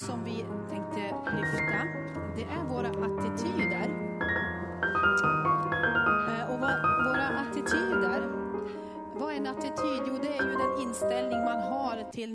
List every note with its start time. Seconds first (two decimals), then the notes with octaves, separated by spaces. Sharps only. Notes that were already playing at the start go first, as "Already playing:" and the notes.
Already playing: G#2 C3
0.09 F3
0.30 G#3
0.50 G#3
0.70 D#4
0.91 D#4
1.11 C#4 G#5
1.27 G6
1.33 D#3
1.43 A#6
1.53 D#3
1.58 C7
1.68 G#6
1.73 D#3 A#6
1.94 C#4
2.15 F2
2.35 G2
2.56 D#3
2.77 G3
2.97 G3
3.18 G2
3.38 A#3
3.59 F3 C7
3.80 G#3
4.00 G#3
4.21 F2 G#6
4.29 A#6
4.36 G#6
4.42 F3
4.62 F3
4.83 G3 G6
4.95 D#6
5.03 G3 F6
5.24 D#3 D#6
5.45 F4 C#6
5.65 F4
5.72 G#6
5.83 A#3 G6
5.95 F6
6.06 G#3 D#6
6.27 D#3
6.48 D#4
6.62 F6
6.68 D#3 G6
6.84 D#3 D#6
6.99 F6
7.10 D#4 G#6
7.30 A#3 G#6
7.51 G3
7.66 G#6
7.71 A#3 G6
7.92 G3 F6
8.13 C#4
8.33 G3
8.54 G#4
8.75 D#4
8.95 D#4
9.16 G#4
9.36 G#3
9.57 D#4
9.78 C5 D#6
9.98 C#4
10.19 C#4
10.39 G3 G6
10.55 C6
10.60 C5 C#6
10.81 C5
11.01 G3 D#5
11.22 C4
11.32 F5
11.42 D#4
11.63 C4
11.84 C4